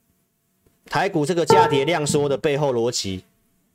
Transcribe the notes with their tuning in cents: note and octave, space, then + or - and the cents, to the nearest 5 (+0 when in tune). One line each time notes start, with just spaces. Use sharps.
A4 +35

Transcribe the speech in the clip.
台股这个价跌量缩的背后逻辑，